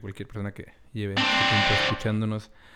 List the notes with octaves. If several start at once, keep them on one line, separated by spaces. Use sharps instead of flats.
C4 D4